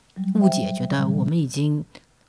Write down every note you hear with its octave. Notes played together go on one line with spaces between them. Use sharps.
F#3 G3
C5 E5 G5
A#2 D3 E3 G3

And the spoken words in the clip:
误解，觉得我们已经